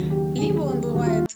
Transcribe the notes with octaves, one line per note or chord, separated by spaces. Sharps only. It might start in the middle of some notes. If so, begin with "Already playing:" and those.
Already playing: D#2 C#3 F#3 F#4
G4
D#2 D3 F#3 G#4
G4
D#2 D3 G3 F#4
F4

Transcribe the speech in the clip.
либо он бывает